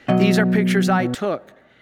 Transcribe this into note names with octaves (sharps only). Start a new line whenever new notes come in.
B2 F#3 D#5
B2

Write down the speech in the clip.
These are pictures I took.